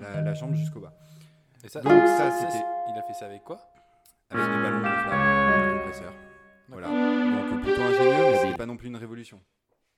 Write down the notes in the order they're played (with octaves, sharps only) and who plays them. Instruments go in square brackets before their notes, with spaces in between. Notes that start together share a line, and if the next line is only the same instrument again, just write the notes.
[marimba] D#3
[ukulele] F4 G#4
[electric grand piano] A#2 G#3 [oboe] C#4
[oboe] G4 [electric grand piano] F5 E7
[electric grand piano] C#2 [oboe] C#5
[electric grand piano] G3 F#4 D#5
[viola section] B3 D4
G4
[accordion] C5 G5